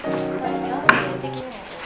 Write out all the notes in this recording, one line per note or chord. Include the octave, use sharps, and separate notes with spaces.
D#3 F#3 C#4 D#5
D#3 F#3 C#4 F5
F5
F#5
F5
C3 D#3 F#3 D#5
F5
C3 G#5